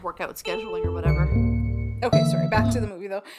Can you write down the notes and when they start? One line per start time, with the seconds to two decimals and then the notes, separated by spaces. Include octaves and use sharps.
0.45 A4
0.84 F2
1.05 C2 D3 D#3 C#7
1.32 G#2 A#3
2.13 D3 E3 A#3 E5
2.54 D1 G#2 A#3